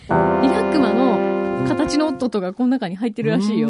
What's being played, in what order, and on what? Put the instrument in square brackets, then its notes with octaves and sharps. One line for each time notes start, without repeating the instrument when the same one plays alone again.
[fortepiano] E2 [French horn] G3 [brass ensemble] C4 F4